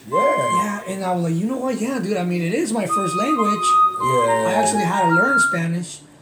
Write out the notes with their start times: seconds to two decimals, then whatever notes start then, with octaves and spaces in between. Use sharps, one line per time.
0.12 C6
2.89 D#6
3.38 C6
3.44 D#6
4.00 C6
4.28 A#5
4.55 G#5
4.74 G#5
4.92 A#5
5.10 F6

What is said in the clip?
Yeah. Yeah, and I was like, you know what? Yeah, dude. I mean, it is my first language. Yeah. I actually had to learn Spanish.